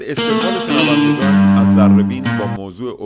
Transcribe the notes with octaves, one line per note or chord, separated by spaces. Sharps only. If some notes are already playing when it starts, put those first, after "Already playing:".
A#3
A3
A#3
D3
D#3
D3
G2
A#2